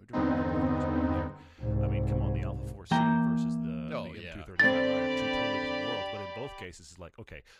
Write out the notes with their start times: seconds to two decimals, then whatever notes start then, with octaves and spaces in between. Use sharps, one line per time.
0.13 E2 G2 D3 B3 C4 D#4
1.60 C2 G#2
2.91 E3 A#3 G5 A#5
4.60 D3 C4 G4 D5 B5 A6